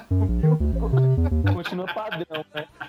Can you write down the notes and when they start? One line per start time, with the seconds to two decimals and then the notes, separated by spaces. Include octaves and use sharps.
0.11 F#2
0.28 A#1
0.43 D#3
0.60 D2
0.72 A1
0.92 C3
1.17 E2
1.31 D#2
1.44 G2